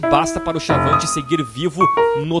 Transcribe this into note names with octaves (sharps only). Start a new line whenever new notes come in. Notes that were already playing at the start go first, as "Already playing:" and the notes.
E4
F1
D#6
C#6
A#4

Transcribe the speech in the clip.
basta para o Chavante seguir vivo no